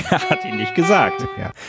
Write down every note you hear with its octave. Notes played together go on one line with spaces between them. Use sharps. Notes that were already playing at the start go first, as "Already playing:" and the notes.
F#4
F#4
G4